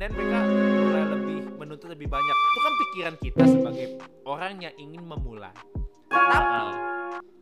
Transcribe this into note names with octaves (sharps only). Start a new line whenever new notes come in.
G#3 C4 F#4 C#5
D6
C2 E3 C4
F4 C#5 G#5